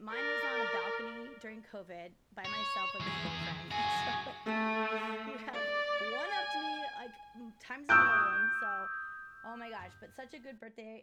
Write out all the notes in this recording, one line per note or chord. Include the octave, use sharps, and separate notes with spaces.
A#4 D5
C#5
E3 G#4
F#4 G#4 G#5
A3
D5
G#5
C#6 D#6 E6 F#6 G6 D7